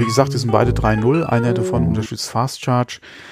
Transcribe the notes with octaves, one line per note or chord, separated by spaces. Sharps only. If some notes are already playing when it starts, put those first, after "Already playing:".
C#6
C#3
G4
G#1
G#5
A4
E6
A#4
F#3
E2
A2